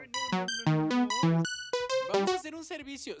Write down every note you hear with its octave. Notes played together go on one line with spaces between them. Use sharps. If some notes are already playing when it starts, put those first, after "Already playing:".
B5
F#3
G6
D#3
B3
B5
E3
F#6
B4
C5
G3
F#4